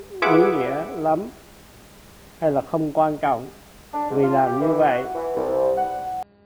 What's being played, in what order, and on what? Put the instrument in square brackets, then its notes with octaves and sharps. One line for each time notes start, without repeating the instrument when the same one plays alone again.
[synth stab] F4 G#4 B4 E5 F#5 D6
[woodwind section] D4
G#2
F4
G4
E3
F#4
E3
C2
F#5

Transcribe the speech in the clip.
ý nghĩa lắm hay là không quan trọng. Vì làm như vậy